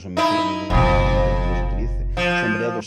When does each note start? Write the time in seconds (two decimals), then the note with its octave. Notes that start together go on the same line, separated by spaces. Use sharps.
0.17 D#4 E4
0.70 F#1 F2 B2
2.17 F3